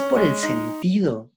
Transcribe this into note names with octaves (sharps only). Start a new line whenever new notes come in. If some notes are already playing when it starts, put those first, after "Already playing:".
Already playing: C#4
G#3
D#4